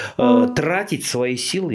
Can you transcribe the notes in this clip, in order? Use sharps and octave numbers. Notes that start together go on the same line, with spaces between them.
B3